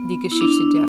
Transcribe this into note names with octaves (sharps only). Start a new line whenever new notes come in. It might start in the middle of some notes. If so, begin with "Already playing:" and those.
Already playing: B3
E4
D4